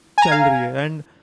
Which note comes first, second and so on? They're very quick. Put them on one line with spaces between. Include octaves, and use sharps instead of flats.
G#5 A#5 G#6 F5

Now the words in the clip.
चल रही है एंड